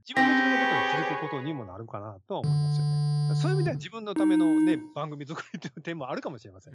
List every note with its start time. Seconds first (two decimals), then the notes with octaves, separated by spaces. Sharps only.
0.17 C4 G4 G#4 B4 C#5 A#6
2.44 D3
4.16 D#4